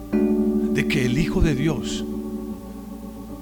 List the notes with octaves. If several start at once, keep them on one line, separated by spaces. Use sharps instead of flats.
G#3 A3 D4 F#4